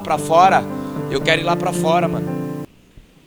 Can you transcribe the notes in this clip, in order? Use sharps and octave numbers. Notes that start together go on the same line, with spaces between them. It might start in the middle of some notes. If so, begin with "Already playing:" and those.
Already playing: G2
D3
G2
C4
D3
D3
F3
F3
D3
C4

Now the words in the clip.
para fora, eu quero ir lá para fora, mano.